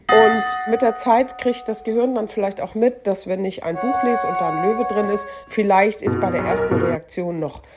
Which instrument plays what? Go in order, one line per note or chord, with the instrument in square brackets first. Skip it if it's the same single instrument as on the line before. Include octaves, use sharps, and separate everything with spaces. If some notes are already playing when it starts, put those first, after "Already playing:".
[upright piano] F#5 D#6 A6 A#6 C7 F#7
[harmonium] C#5 [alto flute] F#5
[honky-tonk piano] B2
B1
A#4
B2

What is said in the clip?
Und mit der Zeit kriegt das Gehirn dann vielleicht auch mit, dass wenn ich ein Buch lese und da ein Löwe drin ist, vielleicht ist bei der ersten Reaktion noch,